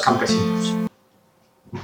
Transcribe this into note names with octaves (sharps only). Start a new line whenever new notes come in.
A3 C4
F3 A3